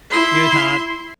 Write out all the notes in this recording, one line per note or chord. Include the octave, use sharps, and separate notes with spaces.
E4 C6